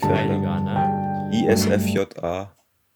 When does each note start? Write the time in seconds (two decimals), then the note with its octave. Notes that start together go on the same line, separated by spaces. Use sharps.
0.02 G2 D3 G3 A5
0.76 G5
1.48 G2 F#3 A3